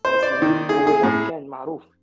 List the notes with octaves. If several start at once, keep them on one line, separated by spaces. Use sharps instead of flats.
C5
D5
D#3
G#4
G#4
A2